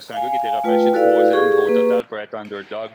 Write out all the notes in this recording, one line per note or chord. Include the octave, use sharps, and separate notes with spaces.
F5 G#5
A3 F4 B4 G5
E4 F#4 A4 B4 D5 F5
G4 G#4 C#6
A#3 B4